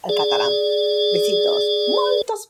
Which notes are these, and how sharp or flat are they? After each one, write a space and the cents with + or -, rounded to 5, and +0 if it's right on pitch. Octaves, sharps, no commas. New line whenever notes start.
G#4 +0 D5 +0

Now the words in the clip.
al catalán. Besitos, moltos